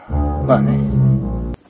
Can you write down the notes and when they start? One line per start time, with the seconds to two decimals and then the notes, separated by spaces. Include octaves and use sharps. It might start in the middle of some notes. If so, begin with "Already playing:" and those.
0.10 D2
0.42 C#2
0.88 C2
1.19 A#1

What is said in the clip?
まあね、